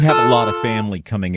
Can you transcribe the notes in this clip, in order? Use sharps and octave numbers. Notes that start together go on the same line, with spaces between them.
F4 A4 D#6